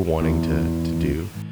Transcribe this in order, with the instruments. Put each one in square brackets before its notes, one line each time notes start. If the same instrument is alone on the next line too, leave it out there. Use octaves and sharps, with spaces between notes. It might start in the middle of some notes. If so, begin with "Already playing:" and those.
[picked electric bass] E2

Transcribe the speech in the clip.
wanting to, to do